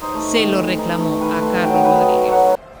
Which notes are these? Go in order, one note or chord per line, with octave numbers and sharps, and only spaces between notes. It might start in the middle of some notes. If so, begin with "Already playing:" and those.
Already playing: D#4 C5 D#5
A3
D#3
E3
D#4
A3
D#3 B4
A3 C5
F#3 G5
D#4 B4
A3 D#5
F#3 F#5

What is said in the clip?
se lo reclamó a Carlos Rodríguez.